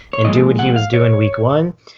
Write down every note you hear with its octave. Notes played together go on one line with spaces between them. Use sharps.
C#5
A#2 F3 G#3 D#5
F#5
F5
C#5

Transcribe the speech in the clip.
and do what he was doing week one,